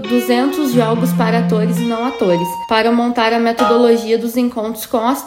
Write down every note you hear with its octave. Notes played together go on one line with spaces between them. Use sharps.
F#4
D#3
F3
A#4
A#5
A#4 D#5 F5 G#5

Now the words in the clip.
200 Jogos para Atores e Não Atores, para montar a metodologia dos encontros com as